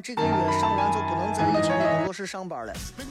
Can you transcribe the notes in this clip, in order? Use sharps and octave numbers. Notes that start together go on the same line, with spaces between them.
F#2 D#3 A5
A5
B5
A5
G#5
G#2 E3 G#5
D#5
C#5
E5
D#5